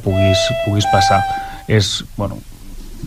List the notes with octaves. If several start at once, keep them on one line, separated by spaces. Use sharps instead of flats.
E5
G5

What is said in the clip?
puguis, puguis passar. És, bueno,